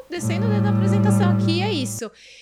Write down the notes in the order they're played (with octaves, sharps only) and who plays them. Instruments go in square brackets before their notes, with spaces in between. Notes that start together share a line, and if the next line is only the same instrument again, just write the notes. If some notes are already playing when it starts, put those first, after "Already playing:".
[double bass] A2 G3